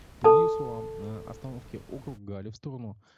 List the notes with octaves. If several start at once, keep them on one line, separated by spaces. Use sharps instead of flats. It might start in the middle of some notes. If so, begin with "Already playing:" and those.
A4 A5